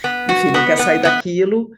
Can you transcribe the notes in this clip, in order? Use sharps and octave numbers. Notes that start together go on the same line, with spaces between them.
B3
F#4
B3
B3
B3